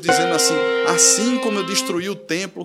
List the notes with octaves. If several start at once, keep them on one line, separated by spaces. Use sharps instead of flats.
C4 A#4 C5 F#5